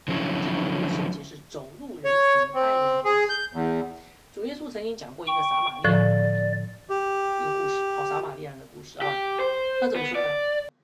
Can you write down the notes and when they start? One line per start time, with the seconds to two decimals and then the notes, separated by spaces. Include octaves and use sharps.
0.08 D3 F3 F#3 C#4 E4
2.05 C#5
2.54 C4
3.05 G#4
3.29 G6
3.53 E2
5.27 G5 C#6
5.85 A2 D3 F3 D5
6.90 G4
9.01 G4
9.40 C5
9.96 B3
10.15 D5